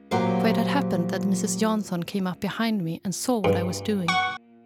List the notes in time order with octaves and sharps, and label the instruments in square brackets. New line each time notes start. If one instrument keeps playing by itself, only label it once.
[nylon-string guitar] A#2 F#3 G4 A#4 C5 F5
[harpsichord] G2
[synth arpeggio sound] F#5 C#6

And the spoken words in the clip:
for it had happened that Mrs. Jansson came up behind me and saw what I was doing.